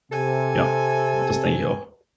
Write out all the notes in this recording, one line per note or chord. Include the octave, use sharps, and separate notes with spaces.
C3 A4 G#5